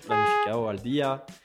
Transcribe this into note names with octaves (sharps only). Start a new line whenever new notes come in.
G#4